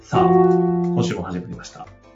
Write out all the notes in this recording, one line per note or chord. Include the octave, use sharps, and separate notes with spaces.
F3 F#4